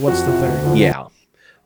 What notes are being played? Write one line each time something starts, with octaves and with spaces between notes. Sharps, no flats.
F2 F#4
C3 F3
D2
D3 F3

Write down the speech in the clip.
What's the third? Yeah.